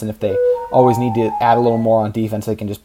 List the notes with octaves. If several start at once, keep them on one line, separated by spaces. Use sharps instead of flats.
B4
A#5
G5
A5
G#5
E5